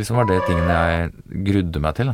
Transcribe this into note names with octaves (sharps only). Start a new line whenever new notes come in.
B5
F3 C#5 D5
F5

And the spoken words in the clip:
Liksom var det tingene jeg grudde meg til.